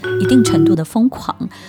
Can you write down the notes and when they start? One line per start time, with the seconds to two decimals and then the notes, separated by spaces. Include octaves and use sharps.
0.03 A2 F#4
0.25 F#4
0.46 F#3 E4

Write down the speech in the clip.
一定程度的疯狂，